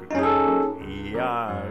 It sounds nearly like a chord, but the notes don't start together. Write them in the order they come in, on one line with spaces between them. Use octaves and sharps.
D#4 C#4 G#4 A4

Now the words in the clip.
u. Ja,